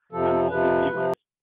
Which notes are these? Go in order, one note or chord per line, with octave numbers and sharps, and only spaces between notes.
F2 C3 F3 A4
F2 C3 F3 B4
C3 F3